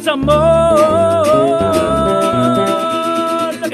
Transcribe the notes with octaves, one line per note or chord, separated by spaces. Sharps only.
D2
A2
G2
C#3
G2
F2
C#2
G3
B2
G3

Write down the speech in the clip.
some more. Look